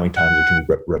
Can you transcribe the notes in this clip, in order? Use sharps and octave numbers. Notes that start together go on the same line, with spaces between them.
F#5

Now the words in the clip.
many times it can be re-